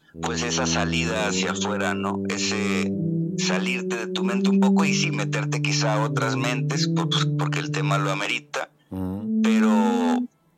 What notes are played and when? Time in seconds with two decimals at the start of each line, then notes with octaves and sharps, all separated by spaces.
0.14 E2
0.44 E2
1.07 F#2
1.38 G2
2.32 G2
2.95 E3
3.26 F#3
3.88 F#3
4.20 G3
4.82 D3
6.07 C3
6.39 D3
6.70 E3
7.01 D3
7.63 D3
9.19 A3
9.82 B3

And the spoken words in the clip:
pues esa salida hacia afuera, ¿no? Ese salirte de tu mente un poco y sí, meterte quizá a otras mentes, pues, porque el tema lo amerita, pero